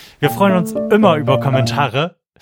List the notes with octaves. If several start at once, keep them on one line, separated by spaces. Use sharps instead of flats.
A#2 G5
A3 E5
A3 D5
A#2 C5
A#2 D5
A#2 E5